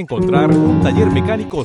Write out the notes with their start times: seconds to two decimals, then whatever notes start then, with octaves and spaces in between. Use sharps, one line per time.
0.17 F#3
0.34 D#3
0.49 D#3
0.65 F#2
0.81 F#2
0.96 F#2
1.13 F#2